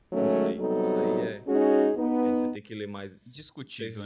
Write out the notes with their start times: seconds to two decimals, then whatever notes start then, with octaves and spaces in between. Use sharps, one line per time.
0.13 D#3 F#3 G#3 A3 C#4
0.60 C3 F#3 G3 B3 D#4 A4
1.48 G#3 C#4 D#4 F#4 G#4
1.97 B3 D#4